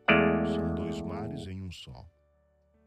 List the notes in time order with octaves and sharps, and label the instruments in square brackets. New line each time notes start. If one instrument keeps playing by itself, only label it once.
[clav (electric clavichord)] E2 G#3 A3 D5 F5